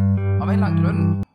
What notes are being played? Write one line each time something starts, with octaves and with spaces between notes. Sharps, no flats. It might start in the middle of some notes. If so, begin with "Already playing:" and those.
Already playing: G2
G3
G2
E3
G2